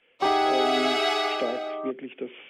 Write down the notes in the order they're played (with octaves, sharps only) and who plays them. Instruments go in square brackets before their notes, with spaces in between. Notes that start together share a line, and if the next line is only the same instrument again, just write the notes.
[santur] D#4 G4 [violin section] G#4 E5 F#5